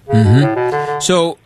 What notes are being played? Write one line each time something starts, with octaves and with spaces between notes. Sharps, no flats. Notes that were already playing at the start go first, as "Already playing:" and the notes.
C#3
B2
A2
B2
D3
D3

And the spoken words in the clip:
hmm So,